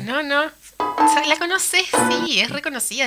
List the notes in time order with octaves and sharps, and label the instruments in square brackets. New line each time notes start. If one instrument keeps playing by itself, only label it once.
[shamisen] G#4 [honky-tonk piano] B5
[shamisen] D#4 A5
[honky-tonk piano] A#2 B4 [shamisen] E3 D4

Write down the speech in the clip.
no. no. La conoces, sí, es reconocida.